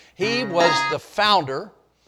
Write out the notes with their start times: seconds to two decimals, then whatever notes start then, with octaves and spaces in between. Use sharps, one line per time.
0.21 C#3 A#6
0.60 G#4 A#5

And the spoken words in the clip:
he was the founder.